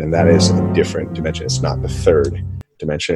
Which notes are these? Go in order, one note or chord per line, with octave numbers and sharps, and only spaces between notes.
G2 D#3 F3 F#3 A3 C4
E2 F3
F#1 C2 C3